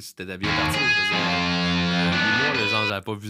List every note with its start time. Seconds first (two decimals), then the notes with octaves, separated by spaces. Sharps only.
0.44 D#2
0.75 G#4
1.12 F2 F4
2.12 B3 D4
2.55 B4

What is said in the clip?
C'était bien parti. Ça faisait euh, huit mois, là, genre, j'avais pas vu.